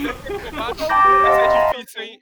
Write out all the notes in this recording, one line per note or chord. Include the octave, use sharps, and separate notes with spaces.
G5 A5 B5 D6 G6 A#6
G4
D#5 F5 F#5 A5 C6
D#5 E5 G5 A#5 B5
F5 G#5 A#5 B5